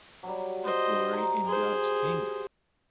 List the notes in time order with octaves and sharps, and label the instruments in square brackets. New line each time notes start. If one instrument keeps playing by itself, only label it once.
[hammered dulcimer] F#3 G3
[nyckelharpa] C5 D#5
[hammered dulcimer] A#5
[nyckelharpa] G#4 C5